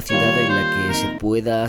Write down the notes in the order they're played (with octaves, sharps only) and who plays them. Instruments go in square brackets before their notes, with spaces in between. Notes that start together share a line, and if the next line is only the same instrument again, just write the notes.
[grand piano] D#3 G3 A#3 F4 [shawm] C#5
[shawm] C5
[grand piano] C3 F3 A#3 D#4 [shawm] A#4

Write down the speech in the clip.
ciudad en la que se pueda